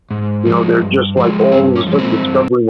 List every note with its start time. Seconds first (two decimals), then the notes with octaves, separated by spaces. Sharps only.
0.11 G#2
0.46 F3 G#3
0.81 G2
1.17 F3 G#3
1.51 G2 C4
1.76 C#4
1.87 F3 G#3
1.99 C4
2.22 G2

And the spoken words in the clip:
you know, they're just like all of a sudden discovering